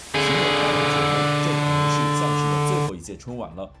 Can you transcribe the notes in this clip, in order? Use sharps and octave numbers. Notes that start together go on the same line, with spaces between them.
D3 G#4